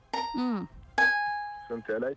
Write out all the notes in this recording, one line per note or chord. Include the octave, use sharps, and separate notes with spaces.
A#5
G#5